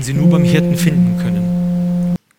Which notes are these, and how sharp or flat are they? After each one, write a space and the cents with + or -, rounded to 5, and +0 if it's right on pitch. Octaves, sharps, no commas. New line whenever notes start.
F3 -5
F3 +15